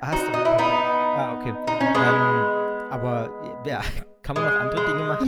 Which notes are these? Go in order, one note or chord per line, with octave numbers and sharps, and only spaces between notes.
D#4 F#4
D#4
E4
B3 D#4
D#4
C#4
G#3 B3
G#3
G#3